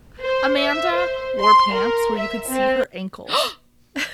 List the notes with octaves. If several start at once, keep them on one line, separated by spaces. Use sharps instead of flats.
C5
E5
C5
C6
A#4
E5
C4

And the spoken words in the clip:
Amanda wore pants where you could see her ankles.